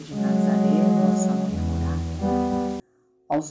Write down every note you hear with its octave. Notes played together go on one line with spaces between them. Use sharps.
F#3 G#3
E2
G3 B3